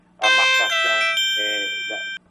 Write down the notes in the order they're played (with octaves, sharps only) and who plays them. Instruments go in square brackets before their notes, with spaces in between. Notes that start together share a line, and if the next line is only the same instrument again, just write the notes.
[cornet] C5 [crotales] G6
[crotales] D7
G7
[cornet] E5 [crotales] G6
[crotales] G6
D7
G7